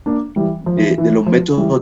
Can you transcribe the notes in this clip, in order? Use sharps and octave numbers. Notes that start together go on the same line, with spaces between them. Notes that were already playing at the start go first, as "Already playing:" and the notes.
A#3 D4
E3 G3
F3
E3
E3
F3
E3 G3